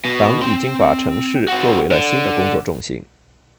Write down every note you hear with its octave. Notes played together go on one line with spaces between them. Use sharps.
B2
C4 C6
C4 F#4
D3